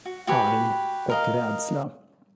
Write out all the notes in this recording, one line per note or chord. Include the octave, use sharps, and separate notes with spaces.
F#4
F#4 G4 B4 G#5
A#4 D#5 F5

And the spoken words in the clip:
arg och rädsla.